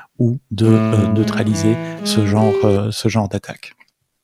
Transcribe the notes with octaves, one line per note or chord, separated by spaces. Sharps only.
A2
G#3
E3
G#3
G4